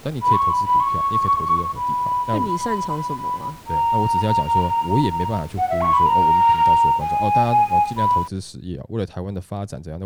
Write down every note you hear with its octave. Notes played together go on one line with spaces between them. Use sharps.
B5
C#6
B5
B5
C#6
B5
A#5
F#5
E5
C#6
B5
A#5
G#5
B5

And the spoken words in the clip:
但你可以投资股票，你也可以投资任何地方。但那你擅长什么啊？对，那我只是要讲说，我也没办法去呼吁说，哦，我们频道所有观众，哦，大家哦尽量投资实业啊，为了台湾的发展怎样的？